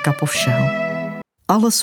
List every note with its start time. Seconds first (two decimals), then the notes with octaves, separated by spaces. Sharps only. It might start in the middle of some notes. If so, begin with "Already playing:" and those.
Already playing: D5
0.38 E3 G#3 B3 E5